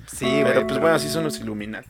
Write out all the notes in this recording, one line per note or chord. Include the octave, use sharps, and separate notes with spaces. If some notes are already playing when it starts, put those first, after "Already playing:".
A3 F#4 E5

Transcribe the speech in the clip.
Sí, güey. Pero pues bueno, así son los Illuminati.